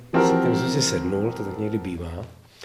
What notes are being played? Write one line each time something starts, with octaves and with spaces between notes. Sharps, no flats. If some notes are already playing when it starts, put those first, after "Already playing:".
E3 F3 C4 F#4 G4 A#4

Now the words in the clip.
se kterým jsem si sednul, to tak někdy bývá.